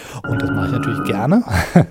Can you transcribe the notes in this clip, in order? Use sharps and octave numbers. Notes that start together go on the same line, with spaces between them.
G1 F#2 D3 F6
F#6
F6
E6
D#6
F#6
D3 G3 B3 D#6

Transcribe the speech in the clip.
Und das mache ich natürlich gerne,